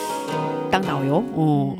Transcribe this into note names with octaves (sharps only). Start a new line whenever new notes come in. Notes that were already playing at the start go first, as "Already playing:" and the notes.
Already playing: G#3 B3 D#4 F#4
C#4
D#3 F#3 B3 D#4
C#3 F#3 C#4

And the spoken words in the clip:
当导游。哦、嗯。